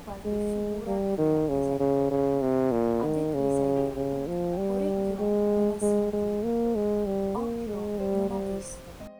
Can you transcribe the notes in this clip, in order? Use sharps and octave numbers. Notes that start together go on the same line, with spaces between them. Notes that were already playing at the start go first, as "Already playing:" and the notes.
G#3
G3
D#3
C#3
C#3
C#3
C3
A#2
D#3
C#3
C#3
F3
G3
G#3
G#3
G#3
A#3
G#3
G3
A#3
G#3
G3
G3